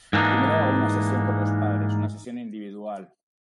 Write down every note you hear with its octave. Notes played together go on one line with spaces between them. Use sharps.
G#2 E3 A#3 D4 D#4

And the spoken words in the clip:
Primero hago una sesión con los padres, una sesión individual